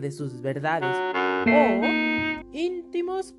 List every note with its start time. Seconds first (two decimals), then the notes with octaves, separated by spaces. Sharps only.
0.81 F#3
1.13 F#2
1.46 A3 A#3 C7
1.82 D#4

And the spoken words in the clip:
de sus verdades. O íntimos